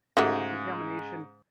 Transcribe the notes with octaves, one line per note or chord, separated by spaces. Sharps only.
G#2 C#3 G#3 A3 F#4 G4